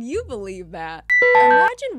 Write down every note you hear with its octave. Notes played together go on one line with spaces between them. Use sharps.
B6
B4
A5
G6